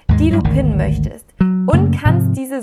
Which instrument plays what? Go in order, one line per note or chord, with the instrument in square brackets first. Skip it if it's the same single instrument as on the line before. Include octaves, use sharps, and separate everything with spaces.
[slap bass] D#2 G#2 G#3
G2 F#3
G#1 D2 D#3
F#3
F#2 C#3 A3 A#3
G#2 C3 F3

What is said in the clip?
die du pinnen möchtest und kannst diese